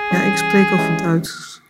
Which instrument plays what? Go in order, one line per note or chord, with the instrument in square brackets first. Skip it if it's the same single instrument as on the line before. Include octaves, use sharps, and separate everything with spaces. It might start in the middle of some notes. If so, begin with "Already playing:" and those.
Already playing: [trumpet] G#4
[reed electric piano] E3 G3 C#4
E3 G#3 C#4 E4 G4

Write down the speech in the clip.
Ja, ik spreek over Duitsers.